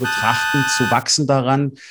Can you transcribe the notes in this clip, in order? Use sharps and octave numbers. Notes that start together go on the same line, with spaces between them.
A5 D#6 F#6 G6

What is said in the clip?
betrachten, zu wachsen daran,